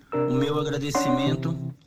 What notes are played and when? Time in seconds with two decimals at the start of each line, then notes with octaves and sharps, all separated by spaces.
0.12 C3 D4 A#4 E6
0.95 C#4 D4 C#5 F#5 C6
1.27 C3 E3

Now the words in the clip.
o meu agradecimento